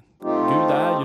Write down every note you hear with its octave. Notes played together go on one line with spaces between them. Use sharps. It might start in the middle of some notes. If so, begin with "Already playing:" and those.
A3 C4 D#4 F4 G4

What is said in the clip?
Gud är ju